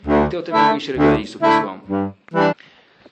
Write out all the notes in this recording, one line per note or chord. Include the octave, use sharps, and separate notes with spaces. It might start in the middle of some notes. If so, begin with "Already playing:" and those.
D2
D3 A3 E4
D2
D3 A3 E4
G2
E3 G3 D4